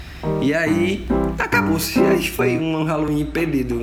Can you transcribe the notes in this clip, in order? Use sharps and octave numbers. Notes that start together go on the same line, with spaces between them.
D#3 G3
G2
E3 G3 C4
G2
E3 G3 C4
B2